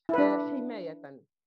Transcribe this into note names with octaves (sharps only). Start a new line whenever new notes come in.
D4 E4 B4